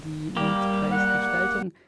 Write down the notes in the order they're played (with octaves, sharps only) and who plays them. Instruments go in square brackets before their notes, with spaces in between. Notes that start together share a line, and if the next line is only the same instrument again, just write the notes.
[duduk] G3 [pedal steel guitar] A#3 G4
[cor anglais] F#5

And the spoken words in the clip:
die Mietpreisgestaltung.